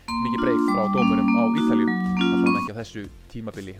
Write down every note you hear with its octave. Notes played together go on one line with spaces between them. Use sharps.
A#3 C6
D4 F4
G3 D6
A#3 C#4
A#3
D#4 F#4
F#3
A#3 C#4 F4
B3 C#6